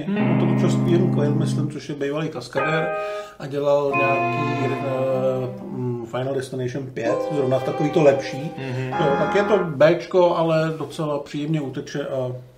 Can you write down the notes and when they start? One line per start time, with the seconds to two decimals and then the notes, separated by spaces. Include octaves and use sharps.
0.16 C3 G#3
2.57 G#4 D#5 G5
3.91 B2 F4 A4 F5 C6 D#7
5.12 G3
7.06 D#4 G4 B4 C5 G5
8.92 F2 G3 G#3 F4 G#5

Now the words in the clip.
Hmm. On to točil Steven Quayle, myslím, což je bývalý kaskadér a dělal nějaký uh, Final Destination 5, zrovna takový to lepší. Mm-hmm. Jo, tak je to Bčko, ale docela příjemně uteče a